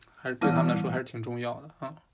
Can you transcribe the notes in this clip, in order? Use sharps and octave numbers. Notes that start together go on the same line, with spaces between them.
E3 G3 B3 E4